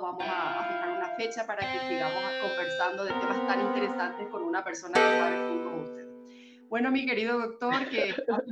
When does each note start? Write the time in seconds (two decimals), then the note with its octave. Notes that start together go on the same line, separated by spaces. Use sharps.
0.20 E4 F4 F5 G5
1.62 C5 G5
3.10 B3 C4 A#4
4.95 B3 G4 A4 B4 D#5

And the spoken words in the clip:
Vamos a, fijar una fecha para que sigamos conversando de temas tan interesantes con una persona que sabe full como usted. Bueno, mi querido doctor, que